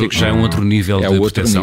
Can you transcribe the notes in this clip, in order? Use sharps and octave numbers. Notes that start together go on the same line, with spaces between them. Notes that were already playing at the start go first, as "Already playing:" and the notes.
E2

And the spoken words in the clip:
É outro, já é um outro nível é de outro proteção.